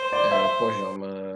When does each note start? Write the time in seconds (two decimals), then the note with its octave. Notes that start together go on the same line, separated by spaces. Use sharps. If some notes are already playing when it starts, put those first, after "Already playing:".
Already playing: C5
0.13 D5
0.31 E5